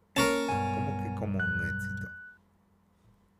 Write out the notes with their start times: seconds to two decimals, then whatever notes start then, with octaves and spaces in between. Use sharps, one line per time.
0.16 A#3 C#4 A#4 C#5 A5
0.49 B1 G2 B3 G#5
1.40 F#6